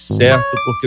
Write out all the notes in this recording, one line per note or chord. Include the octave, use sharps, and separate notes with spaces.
G#1
C#5
D6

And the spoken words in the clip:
certo, porque